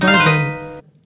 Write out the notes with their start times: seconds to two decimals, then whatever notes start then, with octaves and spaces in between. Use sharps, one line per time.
0.01 D#4
0.07 F5
0.14 C5
0.20 B4
0.26 D#5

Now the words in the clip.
by them